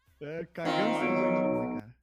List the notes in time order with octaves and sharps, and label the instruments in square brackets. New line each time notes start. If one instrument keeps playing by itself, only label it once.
[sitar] D#3 [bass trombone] C4 [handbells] F4 F5
[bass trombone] F2 [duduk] F#3 [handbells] B3 F#4 D7
[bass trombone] B1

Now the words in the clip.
É, cagando Rapaz. no banheiro, né, cara?